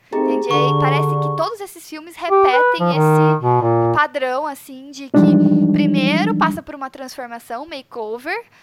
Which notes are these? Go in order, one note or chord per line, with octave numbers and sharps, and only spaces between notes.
A3 C4 D#4 G4 G#4 A#5
D3 C#6
G4
B4
F3
D#3
B2
A#2
E3 F3 G3 G#3 D4 D#4